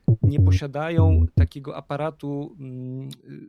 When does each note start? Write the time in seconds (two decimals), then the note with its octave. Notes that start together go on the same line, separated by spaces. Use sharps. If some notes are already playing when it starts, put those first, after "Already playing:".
0.08 A2
0.23 G2
0.38 F#2
0.98 F#2
1.12 E2
1.37 E2